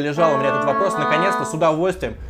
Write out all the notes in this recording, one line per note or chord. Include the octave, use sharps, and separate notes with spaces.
A3 C#4
D4
C#4
B3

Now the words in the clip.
лежал у меня этот вопрос, наконец-то с удовольствием